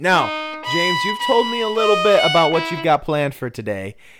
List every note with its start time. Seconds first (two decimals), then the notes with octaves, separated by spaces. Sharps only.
0.12 D#4
0.65 B5
1.21 B5
1.77 D#5
2.18 F#5
2.53 E4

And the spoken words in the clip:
Now, James, you've told me a little bit about what you've got planned for today,